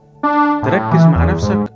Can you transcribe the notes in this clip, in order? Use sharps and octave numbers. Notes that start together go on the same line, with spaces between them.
D4
A2
E3
E2
G#2